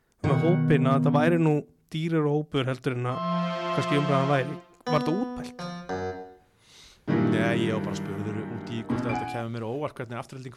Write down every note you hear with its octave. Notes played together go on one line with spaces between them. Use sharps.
B2 D#3 F#5
F3 E5 C6
B3
F3
F#2
G2 D#3 E3 F#3 G3 A#3
A1 B2
F#5 G#5 D7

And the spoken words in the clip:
með hópin að þetta væri nú dýrir og hópur heldur en að kannski umræðan væri, var þetta útpælt? Nei, ég var bara spurður út í hvort þetta kemur mér á óvart hvernig afturhalding